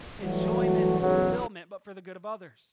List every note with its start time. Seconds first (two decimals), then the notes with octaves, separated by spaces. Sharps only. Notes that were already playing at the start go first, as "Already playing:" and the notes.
0.22 E3 F#3 G3 A3 F#4
1.00 B1 E2 G#2 C#3 F#3